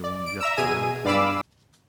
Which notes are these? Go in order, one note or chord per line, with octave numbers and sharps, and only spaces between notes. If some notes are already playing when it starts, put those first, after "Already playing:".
D5
D7
E5 A#5 E6
B2 G#4 G#5 D#7
G2 D5 F5 B5 D6 E6